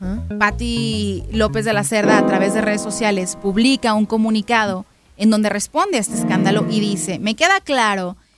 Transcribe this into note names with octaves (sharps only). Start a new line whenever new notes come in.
E1
E2
G#3
A#1
C#3
F#2
G1
C#2
C#3
C#3
E3 F#3 G#3 B3 C4 D#4
D#3 F3 A3 A#3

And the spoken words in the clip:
Patti López de la Cerda a través de redes sociales publica un comunicado en donde responde a este escándalo y dice, me queda claro